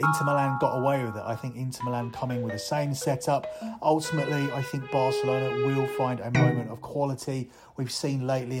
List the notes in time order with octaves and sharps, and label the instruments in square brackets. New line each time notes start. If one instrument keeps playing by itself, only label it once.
[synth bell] G#5 A#5 C#6 E6 F6
[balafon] B5
G4
G5
B4
D5
E5
B4
D#5
A3
[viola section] B4
G#4
[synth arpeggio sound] C3 D#3 F#5 A#6 D7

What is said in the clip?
Inter Milan got away with it. I think Inter Milan coming with the same setup. Ultimately, I think Barcelona will find a moment of quality. We've seen lately